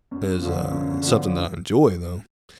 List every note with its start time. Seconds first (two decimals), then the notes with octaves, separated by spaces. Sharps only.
0.11 F#2
0.41 D3 F3
0.71 F#2
1.02 D3 F3